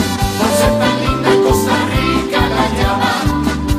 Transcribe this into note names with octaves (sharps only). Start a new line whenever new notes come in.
D5
G4